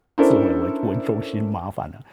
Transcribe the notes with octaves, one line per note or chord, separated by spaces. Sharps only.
C#4 D4 E4 A4 A#4 C5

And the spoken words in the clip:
自我为为中心麻烦了。